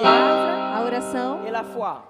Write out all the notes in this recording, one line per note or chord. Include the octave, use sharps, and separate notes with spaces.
G3 C4 D4 D#4 A#4 E5